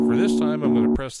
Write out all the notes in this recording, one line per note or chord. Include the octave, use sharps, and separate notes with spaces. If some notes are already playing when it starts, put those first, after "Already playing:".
Already playing: A#3 D4 F#4
A#3 D4 F#4